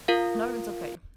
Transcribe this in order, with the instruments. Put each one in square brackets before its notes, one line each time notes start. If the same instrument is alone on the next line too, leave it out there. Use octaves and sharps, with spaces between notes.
[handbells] F4 A#4 F5